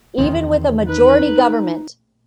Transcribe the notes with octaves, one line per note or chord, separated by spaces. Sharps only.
E2 D#3 C4
D#4 B4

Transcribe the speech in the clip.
Even with a majority government,